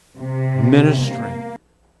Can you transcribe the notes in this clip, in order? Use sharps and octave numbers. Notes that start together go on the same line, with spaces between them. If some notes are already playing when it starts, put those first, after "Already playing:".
C3
A#3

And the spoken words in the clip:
ministering